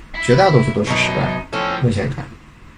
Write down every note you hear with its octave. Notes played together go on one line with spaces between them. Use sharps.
E5 B5
F#2 B2 D#4
A2 F3 C#4 A4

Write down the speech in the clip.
绝大多数都是失败的。目前看，